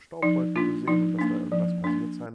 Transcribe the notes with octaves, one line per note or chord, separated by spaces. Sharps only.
F3 D#4
A#3 D4 F4
F3 D#4
A#3 D4
F3
A#3 D4